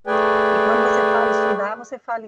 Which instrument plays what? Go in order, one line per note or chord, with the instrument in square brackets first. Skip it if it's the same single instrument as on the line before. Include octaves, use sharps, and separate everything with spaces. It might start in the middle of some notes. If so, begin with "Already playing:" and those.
[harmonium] A3 G#4 B4 D5 G5 G#5